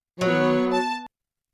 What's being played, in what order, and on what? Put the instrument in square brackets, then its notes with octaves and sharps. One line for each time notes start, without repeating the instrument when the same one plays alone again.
[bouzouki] F#3 [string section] B3 C#5
[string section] A5